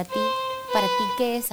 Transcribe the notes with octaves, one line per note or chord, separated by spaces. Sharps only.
C5
B4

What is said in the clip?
a ti, para ti, ¿qué es